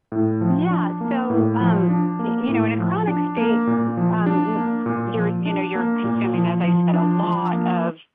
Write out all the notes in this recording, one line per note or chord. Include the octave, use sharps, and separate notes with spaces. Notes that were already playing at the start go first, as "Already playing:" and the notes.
A2
F3
D4
A#3
A2
F3
D4
A#3
A2
F3
D4
A#3
A#2
F3
D4
A#3
A#2
F3
D4
A#3
A#2
F3
F3
D4
F3
A#3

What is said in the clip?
Yeah. So um, you know, in a chronic state, um, you're you know you're consuming, as I said, a lot of